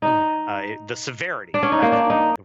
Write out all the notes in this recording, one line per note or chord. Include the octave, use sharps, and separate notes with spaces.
D#4
D4
C#4
D#4
A#3
D4
D#4